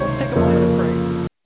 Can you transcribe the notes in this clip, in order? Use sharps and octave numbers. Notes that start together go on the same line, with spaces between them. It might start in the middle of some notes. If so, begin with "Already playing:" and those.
Already playing: C#2 C3 D#3 C5 C#5
F2 C#3 F3 A#3